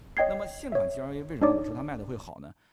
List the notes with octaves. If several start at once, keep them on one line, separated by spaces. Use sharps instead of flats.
C#5 D#5 G5 G#6 C7
C#5 E5
D4 D#4 C#5 D5 D6